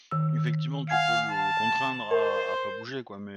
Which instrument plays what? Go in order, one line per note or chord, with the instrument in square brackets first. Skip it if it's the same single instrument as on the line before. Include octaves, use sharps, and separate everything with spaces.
[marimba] D#3 E6
[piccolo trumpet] F5 [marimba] F#5 G#5 G#6
[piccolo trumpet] A5
[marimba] A#4 [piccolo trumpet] C5